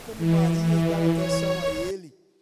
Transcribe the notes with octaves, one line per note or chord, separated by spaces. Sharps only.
E3
E3
C#5